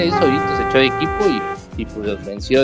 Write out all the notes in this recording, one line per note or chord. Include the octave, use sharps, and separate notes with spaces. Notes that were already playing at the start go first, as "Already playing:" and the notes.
Already playing: F#2 C#3 E3 G#3 C#4
G#4
G4